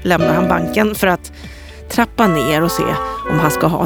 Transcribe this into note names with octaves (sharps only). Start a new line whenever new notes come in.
B3 D#4 F#4 D5 D#5
E5 C#6
C4 A4
C4 F#4 B4 C#5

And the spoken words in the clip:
lämnar han banken för att trappa ner och se om han ska ha